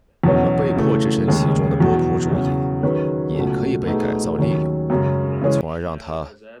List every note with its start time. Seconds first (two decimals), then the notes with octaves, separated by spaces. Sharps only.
0.24 E2 B2 F#3 C#4
0.76 C#3 E3 A3
1.28 D#2 C#3 G#3
1.79 E2 B2 F#3
2.32 E2 C#3 F#3 C#4
2.83 D#3 F#3 C#4 G#4 B4
3.35 C#2 B2 F#3 A3
3.86 B2 A3 D#4 G#4 B4
4.39 D#2 D#3 F#3 C#4
4.90 F#2 C#3 G#3
5.42 C#3 E3 G#3 C#4 G#4